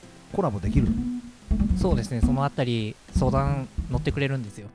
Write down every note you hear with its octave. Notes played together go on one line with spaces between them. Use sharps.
A3
G3
A3
B3
A3
G3
F#3
E3
G3
B3
F#3
G3
F#3
D#3
E3
D#3
G2